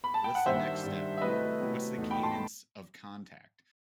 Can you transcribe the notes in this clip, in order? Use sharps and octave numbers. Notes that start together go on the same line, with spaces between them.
B5
A5
G5
F#5
G2 D#3 G3 C5 E5
G2 D#3 G3
E5
C3 F#3 A3 E4 B4 D#5
C3 F#3 A3 E4
E2 B2 F#3 A3 D#4
G5 B5
A5 C6